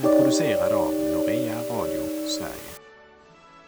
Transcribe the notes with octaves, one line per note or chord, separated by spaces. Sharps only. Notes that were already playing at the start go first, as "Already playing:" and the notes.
D#4 G4 C#5 D5